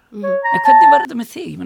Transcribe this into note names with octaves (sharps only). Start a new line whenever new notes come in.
C#5
A#5
A5